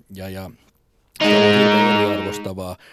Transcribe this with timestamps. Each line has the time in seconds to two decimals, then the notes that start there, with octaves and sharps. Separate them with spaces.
1.22 G#3 D#4